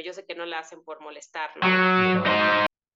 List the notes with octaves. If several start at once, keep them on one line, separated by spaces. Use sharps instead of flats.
F#3
D#4 C5